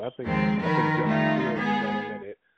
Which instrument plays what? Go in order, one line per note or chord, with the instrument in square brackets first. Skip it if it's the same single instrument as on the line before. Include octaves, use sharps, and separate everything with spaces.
[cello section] D#2 F3 G#3 C4
F2 D#3 A#4 B4
D#3 G3 A3 D#4 F4
G#3 B3 G#4